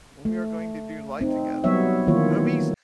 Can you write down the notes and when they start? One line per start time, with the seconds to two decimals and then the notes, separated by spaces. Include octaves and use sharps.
0.25 A3
1.21 C4 D#4
1.64 F#3 G3 B3 C#5 E5
2.07 D#3 E3 A#3 F4 C#5